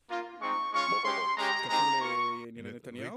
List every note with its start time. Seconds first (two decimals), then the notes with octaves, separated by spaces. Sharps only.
0.08 A#3 F4
0.40 G#3 C4 D#4 C#6
0.72 G#3 C#4 F4 C#6
1.04 G#3 C#4 G4 C6
1.36 G#3 C#4 G4 A#5
1.68 G#3 C4 D#4 G4 A#5
2.01 A#3 F4 C#6